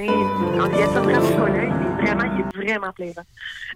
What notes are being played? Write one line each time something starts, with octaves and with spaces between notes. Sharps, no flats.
G2 B4
D3 F3
G2 D5
G4
D3 F3
E4
C2 F4
C3 E3
C2
C3